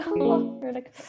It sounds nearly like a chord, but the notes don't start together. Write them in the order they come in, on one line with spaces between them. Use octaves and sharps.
E4 G#4 F3 C#4 A#3